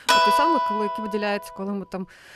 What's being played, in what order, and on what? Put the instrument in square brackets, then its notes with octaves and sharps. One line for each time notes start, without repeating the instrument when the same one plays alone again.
[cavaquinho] B4 E5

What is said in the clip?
От той самий, коли який виділяється, коли ми там